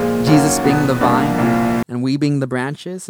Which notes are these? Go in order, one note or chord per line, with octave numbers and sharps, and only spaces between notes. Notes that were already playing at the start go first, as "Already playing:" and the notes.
Already playing: A#2 F3 G#3
D#2 D#3 F#3 A#3 C#4
E2 B2 F#3 B3
C2 B2 G3 A#3 D4
C2 A#2 F3